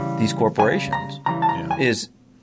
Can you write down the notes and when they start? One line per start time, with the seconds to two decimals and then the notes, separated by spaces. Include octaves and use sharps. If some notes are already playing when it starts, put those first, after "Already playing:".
Already playing: C#3 E3 G3
0.59 C#3 E3 G3 G#5
0.93 A#5
1.26 C#3 E3 G3 A#5
1.42 A5
1.49 A#5
1.71 G#5